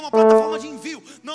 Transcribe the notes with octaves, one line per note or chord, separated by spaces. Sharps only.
A3